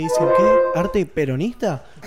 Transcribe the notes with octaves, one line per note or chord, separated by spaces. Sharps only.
A5
B4
D#5
F4
C5